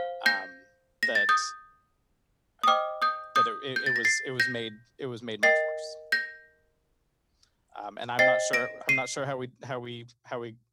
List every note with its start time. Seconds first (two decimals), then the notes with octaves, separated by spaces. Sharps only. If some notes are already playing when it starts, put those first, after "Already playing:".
Already playing: C5 F5
0.26 G6 A#6
1.03 A#6
1.15 A6
1.29 D#6 G6
2.63 D#6
2.67 C5 D#5 G5 D6 F6
3.02 D#6 G6
3.36 D#6 G6
3.76 G6
3.86 A6
3.96 A#6
4.05 A6 C7
4.40 G6 A#6
5.43 A#4 D#5 G5 A6 C7
6.12 G6 A#6
8.19 C5 D#5 G5 A6 C7
8.53 A#6 D7
8.89 C7 D#7